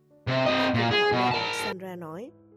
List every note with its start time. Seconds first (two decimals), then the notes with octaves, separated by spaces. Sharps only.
0.27 C3
0.46 C4 D#5
0.74 A#2
0.91 G#4
1.12 B2
1.31 A#4 A5